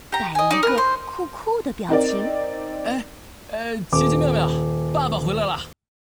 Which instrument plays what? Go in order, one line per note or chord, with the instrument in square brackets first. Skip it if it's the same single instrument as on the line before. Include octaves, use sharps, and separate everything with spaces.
[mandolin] G4 A#5
D#5 G#5
D#4 D5
A#4 B4
C5
[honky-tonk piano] C4 D#4 A#4 D5
[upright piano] D#1 D6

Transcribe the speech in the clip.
摆了一个酷酷的表情。哎呃，琪琪妙妙。爸爸回来了，